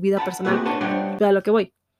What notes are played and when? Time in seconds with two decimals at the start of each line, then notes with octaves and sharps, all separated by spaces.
0.17 F#5 G5 A5 B5
0.45 A#3 C4 F#4 G#4 B4 F#5
0.65 D4 B4 C#5 F#5 A5 C6
0.81 G3 D4 C5 C#5 F#5 G5